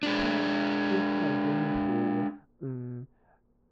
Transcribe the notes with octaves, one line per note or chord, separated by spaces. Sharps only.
G#3 D4